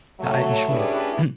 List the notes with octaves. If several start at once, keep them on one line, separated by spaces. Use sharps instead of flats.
F#3 A3
C#4 D4 E4 G4 G#4 B4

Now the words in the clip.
der alten Schule.